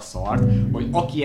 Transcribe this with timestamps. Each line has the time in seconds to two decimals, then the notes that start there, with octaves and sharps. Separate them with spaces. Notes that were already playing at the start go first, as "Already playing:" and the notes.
0.15 G#1
0.31 G1 A2 C3 G3 B3
0.66 A#2 C#3